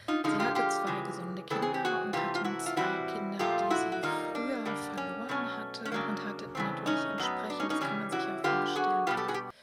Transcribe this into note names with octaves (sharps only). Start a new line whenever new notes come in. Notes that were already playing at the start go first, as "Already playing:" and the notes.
D#4 F4
D3 F3 G#3 D#4 F4
F4 G4
F4 G4
C#3 E3 G#3
C#3 E3 G#3 C4 A4
G#4
G4
F#4 G#4
C3 E3 A3 F4 G4
F4
E4 F#4
F4
E3 G3 C4 E4 F#4
A#2 F3 A3 F4 G4
E4 F#4
F#4
D#3 G3 A#3 D#4 F4
D4
D3 G3 A#3
C#4
B2 F#3 A3 C#4
C#4
C#3 F#3 A#3 D4
C#3 E3 A3 C4
C#4 D#4
A2 F#3 B3
D4
C#4 D#4
C#4 D#4
C#3 E3 G3 C#4
E4 F#4
D3 F#3 B3 F4 G4
F#4 G#4
B2 G3 B3 F4 G4
G4 A4
F#4 G#4
G4